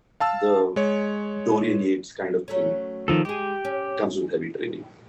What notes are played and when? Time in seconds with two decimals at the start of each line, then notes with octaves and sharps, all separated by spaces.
0.20 F5 A5 E6
0.76 G#3 C#5
2.48 F#3 A3 C#4
3.08 D#3 F3 A4
3.25 G#3 G4 G#4
3.65 C#4